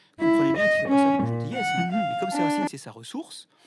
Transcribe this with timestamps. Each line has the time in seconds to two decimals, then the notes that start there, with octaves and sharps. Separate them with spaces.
0.18 E4
0.58 D#5
0.88 C#4
1.23 A#2
1.55 F#5
1.91 F5
2.32 D4